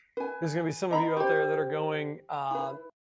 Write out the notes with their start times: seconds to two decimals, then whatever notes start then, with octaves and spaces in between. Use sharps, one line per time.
0.17 B4 G#5
0.91 D#5 A#5 B5
1.17 G4 C5
2.51 E4 B4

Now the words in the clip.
There's going to be some of you out there that are going, uh,